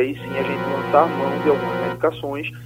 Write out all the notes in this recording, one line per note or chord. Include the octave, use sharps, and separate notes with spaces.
F3 F#3 B3 C4 A#4 B4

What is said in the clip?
aí sim a gente lançar mão de algumas medicações